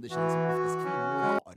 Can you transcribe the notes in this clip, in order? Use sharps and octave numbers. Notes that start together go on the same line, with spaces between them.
E3 F#4
F#4
C#4
G#3